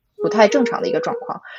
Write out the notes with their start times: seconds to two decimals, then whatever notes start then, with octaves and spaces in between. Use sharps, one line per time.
0.19 G#4
0.50 A#4
0.80 B4
1.10 A#4